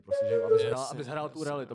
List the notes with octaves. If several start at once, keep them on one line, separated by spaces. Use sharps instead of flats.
C#5
A#4
A4